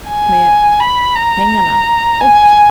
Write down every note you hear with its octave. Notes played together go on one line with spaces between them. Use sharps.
G#5
B5
A#5
G#5